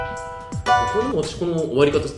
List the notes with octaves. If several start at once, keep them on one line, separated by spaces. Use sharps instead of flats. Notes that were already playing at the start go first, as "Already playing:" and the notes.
Already playing: B4 E5 G5 B5
B4 D5 F#5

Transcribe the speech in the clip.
これでも私この終わり方